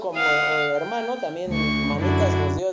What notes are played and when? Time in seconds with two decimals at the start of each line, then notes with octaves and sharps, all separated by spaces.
0.14 F5 F#5 D#6
0.77 G5
1.48 D2 C#6
1.98 F#2 D3 D4 E4 F#4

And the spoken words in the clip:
como hermano también manitas nos dio